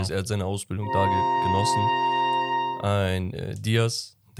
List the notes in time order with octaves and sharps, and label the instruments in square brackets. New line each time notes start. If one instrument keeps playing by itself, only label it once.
[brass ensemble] C3 F4 C5 A#5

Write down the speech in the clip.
heißt, er hat seine Ausbildung da ge genossen. Ein äh, Diaz,